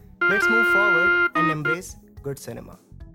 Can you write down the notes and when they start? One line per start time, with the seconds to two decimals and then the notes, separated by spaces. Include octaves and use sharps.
0.21 F4
0.31 G4
0.42 F4
1.35 D#4
1.65 F4